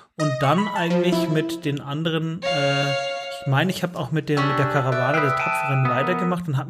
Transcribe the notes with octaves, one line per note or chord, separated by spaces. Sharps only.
D#5
C#6
B5
A5
F3
E4
C#5 F5
C#4 D4 G4 E6
D5 E5 F#6
B4 G5 D#6 E6 C7
G5 A5 D#7
B3 A#4 D#6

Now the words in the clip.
und dann eigentlich mit den anderen äh, ich meine, ich habe auch mit der mit der Karawane der Tapferen weitergemacht und habe